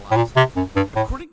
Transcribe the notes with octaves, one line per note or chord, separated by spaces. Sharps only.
A2
A#2
C3
F#2
G2
A2